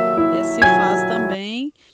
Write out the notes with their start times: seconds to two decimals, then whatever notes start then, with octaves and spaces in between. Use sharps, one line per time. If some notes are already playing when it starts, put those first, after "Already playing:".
Already playing: F#3 A#3 E5 E6
0.17 E4
0.61 F#3 G#5 G#6